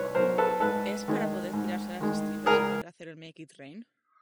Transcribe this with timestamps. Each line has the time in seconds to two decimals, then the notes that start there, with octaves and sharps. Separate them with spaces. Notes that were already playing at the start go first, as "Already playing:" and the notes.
Already playing: C2 B4 C#5
0.15 B2 F#3 A#4 C5
0.38 A4 B4
0.60 G#2 A4 B4
1.08 D#3 G#3
1.53 G#2
2.01 D#3 G#3
2.46 C#2 G#4 A#4